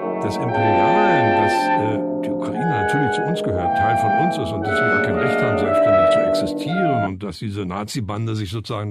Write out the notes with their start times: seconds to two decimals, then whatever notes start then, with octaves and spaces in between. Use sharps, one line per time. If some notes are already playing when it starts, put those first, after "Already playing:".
Already playing: F#1 F#2 D#3 F#3 A3
0.47 B2 G#3 C#4 F4 G5 A5
1.50 D2 C3 F3
2.53 G#1 G2 D#3 G#3 F#5 G#5
3.57 B1 A2 E3 F5 G5
4.60 D#2 C#3 F#3 A3 D4 E5 F#5
5.12 D#5 F5
5.63 G1 G2 D#3 D5 E5
6.67 F#2 C#3 E3 D#5 F5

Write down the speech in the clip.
des Imperialen, dass äh, die Ukraine natürlich zu uns gehört, Teil von uns ist und dass sie gar kein Recht haben, selbstständig zu existieren und dass diese Nazi-Bande sich sozusagen